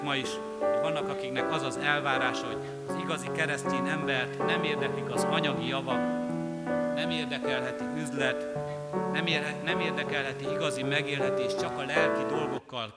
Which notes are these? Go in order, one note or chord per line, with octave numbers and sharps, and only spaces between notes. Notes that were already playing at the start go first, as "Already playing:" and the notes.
Already playing: A3 D4 G4 D5
A3
D4 G4 D5
G3
C#4 E4 G4 B4
G3
C#4 E4 G4 B4
C#3
F#3 C#4
C#3
F#3 C#4
C#3
F#3 A3 D4 G4
C#3
F#3 A3 D4 G4
E3
B3 D4
E3
B3 D4
B3
D4 A4
B3
D4 A4
D3
F#3 A3
D3
F#3 A3
C#3
G3 D4 G4
C#3
G3 D4 G4
B2
A3 E4 B4 D5
B2